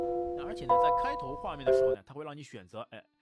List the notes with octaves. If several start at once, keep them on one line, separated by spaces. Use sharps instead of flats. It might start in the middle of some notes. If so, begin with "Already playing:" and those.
Already playing: F4 B4 F5
B4 F5 B5
G4 C5 E5